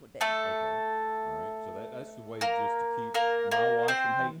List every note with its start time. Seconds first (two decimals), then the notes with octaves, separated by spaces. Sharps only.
0.21 A3 A4
2.41 A#3 A#4
3.14 A#3 A#4
3.51 A#3 A#4
3.88 C4 C5